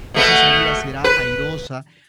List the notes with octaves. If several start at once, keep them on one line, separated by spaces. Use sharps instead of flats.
B2 A3 B3
B4